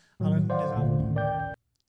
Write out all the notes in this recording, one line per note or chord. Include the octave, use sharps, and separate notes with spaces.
A2 D#3 F#3
C5 D5 F5 F#5
G1 A#2 D3 A3
D2 A2 D#3 C#4
A1 A#4 D5 G5 G6